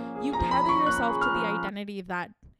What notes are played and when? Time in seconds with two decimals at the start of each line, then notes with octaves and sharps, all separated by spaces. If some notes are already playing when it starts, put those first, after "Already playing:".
Already playing: F3 A#3 C#4 G#4
0.16 G#4
0.33 A#5
0.39 F3
0.51 B5
0.64 C#4
0.69 C#6
0.86 A#3 F#6
1.09 G#4
1.21 F6
1.34 F3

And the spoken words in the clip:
you tether yourself to the identity that